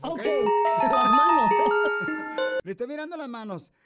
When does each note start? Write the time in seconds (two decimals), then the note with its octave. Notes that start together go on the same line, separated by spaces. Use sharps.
0.25 G#4
0.46 A#5
0.65 E5
0.80 A5
0.93 D#6
1.13 A5
1.29 A#5
1.51 G#4
1.71 F6
2.08 D#4
2.38 C5